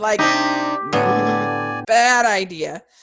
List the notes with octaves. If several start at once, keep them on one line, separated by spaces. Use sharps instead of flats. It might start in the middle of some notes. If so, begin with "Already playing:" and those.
C3 D4 D#4 G4
A2 D3 B3 D5 G#5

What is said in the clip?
Like, no, Mhm. bad idea.